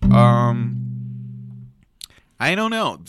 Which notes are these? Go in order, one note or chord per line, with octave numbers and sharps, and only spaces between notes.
B2 G3